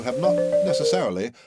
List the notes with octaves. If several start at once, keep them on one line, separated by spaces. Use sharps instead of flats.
C5
F3 D4 D5
C5
D5
C5
A#4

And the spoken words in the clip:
have not necessarily